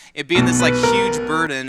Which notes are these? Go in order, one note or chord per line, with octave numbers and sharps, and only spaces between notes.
B1 B2
B4
A#4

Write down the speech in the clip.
it being this like huge burden.